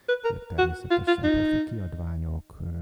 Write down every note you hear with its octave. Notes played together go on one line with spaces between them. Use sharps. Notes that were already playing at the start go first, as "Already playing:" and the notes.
B4
A#4
F#4
F4
F4
D#4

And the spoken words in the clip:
Ugye természetesen profi kiadványok,